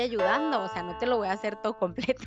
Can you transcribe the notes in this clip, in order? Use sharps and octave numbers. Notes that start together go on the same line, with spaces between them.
A3 C#5